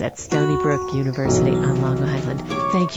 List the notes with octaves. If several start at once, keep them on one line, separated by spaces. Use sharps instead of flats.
F#4 B5
B1 E3 F#3
C#5 D6